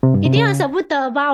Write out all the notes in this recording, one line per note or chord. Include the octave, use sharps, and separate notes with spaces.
C3
G2
C3
C#3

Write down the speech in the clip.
一定很舍不得吧？